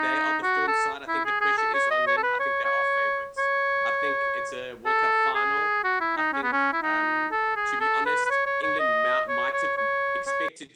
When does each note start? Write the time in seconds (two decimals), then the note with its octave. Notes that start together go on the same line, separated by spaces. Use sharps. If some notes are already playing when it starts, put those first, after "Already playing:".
Already playing: D#4
0.43 F#4
0.68 A4
1.08 E4
1.25 G#4
1.41 G#4
1.58 A4
1.74 C#5
1.91 D#5
2.07 C#5
2.17 A4
2.23 B4
2.40 C#5
2.64 C#5
3.38 C#5
4.86 A4
5.35 G#4
5.84 F#4
6.01 E4
6.17 D#4
6.33 C#4
6.43 B3
6.52 C#4
6.73 E4
6.82 D#4
7.32 A4
7.56 G#4
7.81 A4
8.06 B4
8.25 B4
8.30 C#5
8.46 C#5
8.62 C#5
8.79 D#5
9.29 C#5
9.53 C#5
9.77 C#5
10.27 C#5